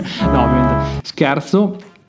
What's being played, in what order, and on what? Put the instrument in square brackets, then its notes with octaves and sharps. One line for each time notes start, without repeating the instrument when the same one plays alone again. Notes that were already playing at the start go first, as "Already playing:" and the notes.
[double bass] C#2 C#3 [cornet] E4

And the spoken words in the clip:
no ovviamente scherzo,